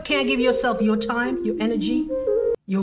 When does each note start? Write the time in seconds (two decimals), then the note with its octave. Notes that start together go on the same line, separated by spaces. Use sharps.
0.10 G4
0.24 G#4
0.37 A#4
0.50 C5
0.77 A#4
1.24 G4
1.29 F4
1.56 D#4
1.71 D4
1.82 D#4
2.09 C5
2.27 G#4
2.36 A#4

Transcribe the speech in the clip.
can't give yourself your time, your energy, your